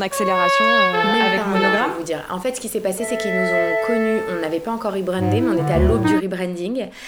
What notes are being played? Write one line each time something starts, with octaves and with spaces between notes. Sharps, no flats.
C#5
A4
A4
A4 E5
G#2
E4
D3
D2
A2
D#4